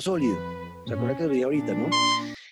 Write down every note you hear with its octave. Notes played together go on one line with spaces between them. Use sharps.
F2 B4
C#4
A#2 D4
C6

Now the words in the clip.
sólido. ¿Se acuerda Ujú. que lo dije ahorita, no?